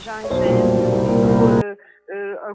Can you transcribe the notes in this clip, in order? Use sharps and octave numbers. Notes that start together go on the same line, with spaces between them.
C#5
B1 C5
A#2 G3
B1
A#2 G3
C2
A#2 G3 A#3
C2 A#4
A#2 G3 A#3